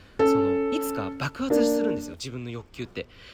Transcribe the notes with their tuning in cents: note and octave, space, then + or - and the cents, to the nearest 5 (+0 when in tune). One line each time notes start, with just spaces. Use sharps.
C#4 +0 A4 +0
A#3 -10 D4 +0 D5 +0